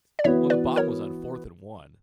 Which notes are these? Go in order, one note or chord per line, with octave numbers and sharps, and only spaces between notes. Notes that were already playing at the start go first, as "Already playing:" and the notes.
D5
E3 B3 F#4 C#5 E5
B4 D5
A#4 C#5